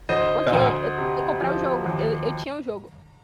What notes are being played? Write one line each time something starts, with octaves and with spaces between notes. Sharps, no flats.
D2 C5 D#5
D2
C3
F3
D#2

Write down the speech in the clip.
Porque Tá. eu tentei comprar o jogo. Eu, eu tinha o jogo.